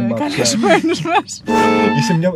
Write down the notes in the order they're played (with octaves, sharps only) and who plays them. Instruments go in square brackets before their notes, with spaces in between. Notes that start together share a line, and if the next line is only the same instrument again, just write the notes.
[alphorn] G#2 [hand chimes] A#3 [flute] A4 [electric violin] A5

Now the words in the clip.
μα καλεσμένους μας. Είσαι μια,